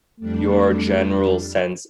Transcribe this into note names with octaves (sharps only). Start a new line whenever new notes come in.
F2 G3 A3 D4